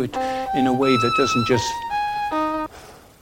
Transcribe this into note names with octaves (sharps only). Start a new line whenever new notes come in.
C4
G5
E6
A#5
G#5
D#4